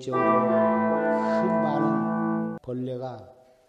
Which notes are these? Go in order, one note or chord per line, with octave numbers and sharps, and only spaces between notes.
A2 E3 A3 G4
F4
A2 E3 A3 D4
A2 E3 A3 E4